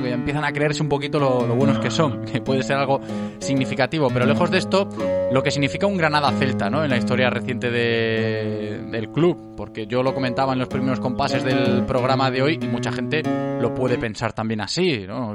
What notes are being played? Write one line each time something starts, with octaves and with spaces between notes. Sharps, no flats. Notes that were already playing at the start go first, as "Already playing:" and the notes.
Already playing: D3
C#3
B2
A2
A2
G#2
F#2
G#2
B2
A2
G#2
F#2
G#2
G#2
A2
F#2
G#2
C#3
D3
C#3
G#2
B2
B2
C#3
D3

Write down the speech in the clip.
que ya empiezan a creerse un poquito lo, lo buenos que son, que puede ser algo significativo, pero lejos de esto, lo que significa un Granada Celta ¿no? en la historia reciente de, del club, porque yo lo comentaba en los primeros compases del programa de hoy y mucha gente lo puede pensar también así, ¿no?